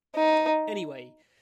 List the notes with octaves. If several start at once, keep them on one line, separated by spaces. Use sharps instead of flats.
D#4